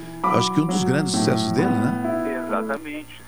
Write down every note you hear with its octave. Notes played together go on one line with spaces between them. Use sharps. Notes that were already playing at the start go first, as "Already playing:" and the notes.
Already playing: E3
F#3 B5 D6
F#3
A2
B3
E4
A3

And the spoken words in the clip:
Acho que um dos grandes sucessos dele, né? Exatamente.